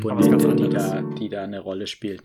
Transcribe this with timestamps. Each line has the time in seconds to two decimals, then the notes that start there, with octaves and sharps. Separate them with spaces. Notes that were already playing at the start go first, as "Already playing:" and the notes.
0.18 D3 E3 F#3 A3 A#3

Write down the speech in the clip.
Komponente, ganz die da, die da eine Rolle spielt.